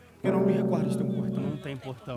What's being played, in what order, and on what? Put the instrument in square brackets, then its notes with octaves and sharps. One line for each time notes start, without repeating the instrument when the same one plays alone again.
[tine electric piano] C3 F#3 G3 A3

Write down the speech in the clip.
Porque eu não me recordo de ter um portão. Não tem portão.